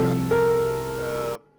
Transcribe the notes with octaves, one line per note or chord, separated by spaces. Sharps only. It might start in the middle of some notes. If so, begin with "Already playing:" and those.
Already playing: C2 C3 F3 A4
A#4